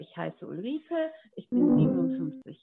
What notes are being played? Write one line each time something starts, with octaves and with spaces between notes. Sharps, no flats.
B3
D4
B3
D#3
C4